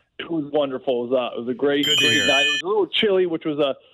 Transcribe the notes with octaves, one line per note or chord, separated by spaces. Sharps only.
G7
F#7
D#7
A6